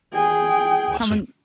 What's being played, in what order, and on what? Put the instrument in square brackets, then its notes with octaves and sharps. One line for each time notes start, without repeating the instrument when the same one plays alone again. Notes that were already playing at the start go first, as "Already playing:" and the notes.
[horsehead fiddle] G#4 G5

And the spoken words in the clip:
我睡。